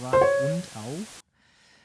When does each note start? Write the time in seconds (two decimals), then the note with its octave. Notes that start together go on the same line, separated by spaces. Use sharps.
0.13 C5
0.21 C#5